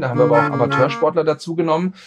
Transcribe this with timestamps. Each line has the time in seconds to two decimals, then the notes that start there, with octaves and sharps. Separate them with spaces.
0.14 D3 A#3
0.32 C#4 F4 A4
0.51 C#3 A#3
0.69 C#4 F4 A4
0.87 A#3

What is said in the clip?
Da haben wir aber auch Amateursportler dazu genommen.